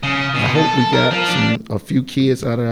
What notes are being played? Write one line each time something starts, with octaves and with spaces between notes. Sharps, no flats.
C#3
B2
A4
A4
A#4
F3
D4